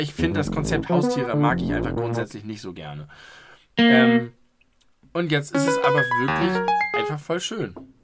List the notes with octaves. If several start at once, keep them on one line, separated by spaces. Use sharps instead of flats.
E2
G2
F1
A1
F3
B3
D3
F1
A#1
F1
A#2
A#3
C#4
B4
B4
G#6
B5
D#2
F#3
A#4
G#5
C7
G#4